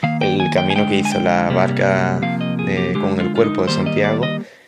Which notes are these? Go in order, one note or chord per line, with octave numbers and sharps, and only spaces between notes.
D#3 A#3 F5
G5
G#5
G5
G#5
D3 G#3 G5
G#5
G5
C3 G3 A#3
C3 F3 A#3 F5
D#5
G#4
G4
D3 G#3 G4
F4
F4
D#4
D#3 G3 A#3 C5
D#5
D5
D#5